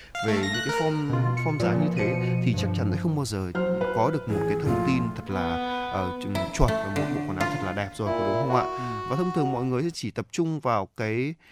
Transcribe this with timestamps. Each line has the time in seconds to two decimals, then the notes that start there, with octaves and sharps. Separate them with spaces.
0.15 F5
0.28 A3
0.43 A#6
0.54 F#6
0.69 A#4
1.10 B2 F4
1.37 C#7
1.60 A#2 E3 F3
1.97 B2 F3 C#7 D#7
2.54 G2 F3
3.54 F#3 C5 F6
3.81 B4
4.30 A1 G#4
4.66 A#1 A3 F4
5.31 B3
6.35 E4
6.68 A3
6.96 D3
7.41 F4
8.06 A#2 E4
8.49 F#4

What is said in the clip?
về những cái form form dáng như thế thì chắc chắn sẽ không bao giờ có được một cái thông tin thật là uh, chuẩn và một bộ quần áo thật là đẹp rồi có đúng không ạ ừ. và thông thường mọi người sẽ chỉ tập trung vào cái